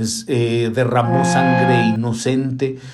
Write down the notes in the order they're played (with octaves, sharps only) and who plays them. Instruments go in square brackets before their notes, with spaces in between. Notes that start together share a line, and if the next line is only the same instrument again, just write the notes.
[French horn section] F3 [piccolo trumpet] G#5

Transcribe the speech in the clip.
eh, derramó sangre inocente,